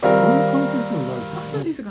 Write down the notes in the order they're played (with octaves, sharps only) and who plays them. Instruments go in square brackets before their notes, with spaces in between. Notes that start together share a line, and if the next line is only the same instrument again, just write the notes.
[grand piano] D#3 G3 C4 F4 A#4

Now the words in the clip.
そういう感覚はないけどあそうですか。